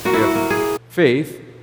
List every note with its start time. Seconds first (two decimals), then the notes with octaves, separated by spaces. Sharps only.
0.05 A#3 F#4
0.13 E4
0.21 F#4
0.35 A#3
0.50 G#4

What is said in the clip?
We have faith